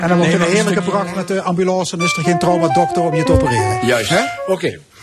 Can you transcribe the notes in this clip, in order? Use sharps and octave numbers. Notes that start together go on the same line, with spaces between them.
F3
D6
F4
E4
G5
F4
B4
C4
A5
F#4
F5
C#5